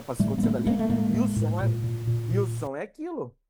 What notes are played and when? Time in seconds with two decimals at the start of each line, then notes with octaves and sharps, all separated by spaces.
0.19 A2 G3 A3
0.38 A#3
0.43 A2 A3 B3
0.66 A2 G#3 A#3
0.79 A3
0.89 A2 G#3 A#3
1.13 A2
1.36 A2
1.60 A#2
1.84 A#2
2.07 A#2
2.30 A#2